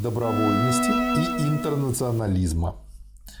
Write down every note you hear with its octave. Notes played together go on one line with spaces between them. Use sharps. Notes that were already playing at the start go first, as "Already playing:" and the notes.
B3 E5